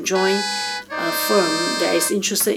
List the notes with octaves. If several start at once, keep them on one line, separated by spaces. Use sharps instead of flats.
B4 G#5
D#4 C5 D5